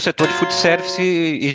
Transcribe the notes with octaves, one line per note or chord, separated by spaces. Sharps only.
F#3 F4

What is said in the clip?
setor de food service e